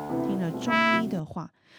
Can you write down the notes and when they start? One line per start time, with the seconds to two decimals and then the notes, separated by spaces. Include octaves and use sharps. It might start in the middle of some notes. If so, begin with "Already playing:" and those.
Already playing: D2
0.09 C3 E3 B3 E4
0.29 C2
0.50 B2 A3 C4
0.69 D2 E4
0.90 C3 F#3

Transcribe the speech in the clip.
听了中医的话，